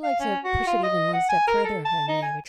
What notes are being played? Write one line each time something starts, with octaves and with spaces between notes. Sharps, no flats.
F5
C#4
F#4
F4
D#5
F#5
G#5
A#4
A4
A5
D#4
G#5